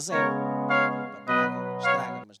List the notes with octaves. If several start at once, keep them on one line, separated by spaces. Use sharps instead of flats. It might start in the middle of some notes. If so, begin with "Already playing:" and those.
C#3 G#3 B3 A#4 C#5
C#5 F5
B2 F#3 B3 B4 D#5
C#5 F5